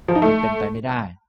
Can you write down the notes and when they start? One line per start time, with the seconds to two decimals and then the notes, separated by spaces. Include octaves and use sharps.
0.08 F3
0.15 D#4
0.22 A3